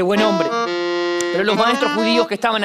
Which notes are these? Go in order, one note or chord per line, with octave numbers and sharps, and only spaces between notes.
G3 C#4 E4
A#3
F3
G3
A3
A#3
C#4
D4
E4
E4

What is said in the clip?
buen hombre. Pero los maestros judíos que estaban